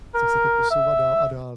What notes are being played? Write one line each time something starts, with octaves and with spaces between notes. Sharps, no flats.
A#4
E5